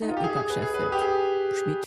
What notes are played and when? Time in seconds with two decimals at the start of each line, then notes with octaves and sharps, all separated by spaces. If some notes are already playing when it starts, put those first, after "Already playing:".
0.02 D#4
0.09 F4
0.17 G4
0.24 G#4
0.36 G#4
0.50 B4
0.62 G#4
0.74 B4
0.83 G#4
0.92 G4
1.02 G#4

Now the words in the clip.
er ÖPAG-Chef wird. Schmidt